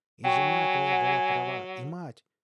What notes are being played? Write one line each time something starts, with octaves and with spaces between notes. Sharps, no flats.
F#3 G5 G#5 C#6
F#5